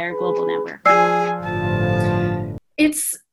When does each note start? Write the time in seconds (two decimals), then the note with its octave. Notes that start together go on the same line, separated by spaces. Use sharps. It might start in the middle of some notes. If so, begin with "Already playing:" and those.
0.11 G#4 B4
0.86 F3 G#4 D5 G#5 E6 C7
1.43 G1 A2 A5